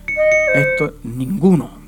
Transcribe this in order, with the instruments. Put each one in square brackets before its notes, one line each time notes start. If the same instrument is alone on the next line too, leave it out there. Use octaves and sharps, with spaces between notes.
[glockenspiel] C#7
[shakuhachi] D#5
[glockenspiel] C#7
[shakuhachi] C5
[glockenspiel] C#7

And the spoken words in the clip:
Esto, ninguno,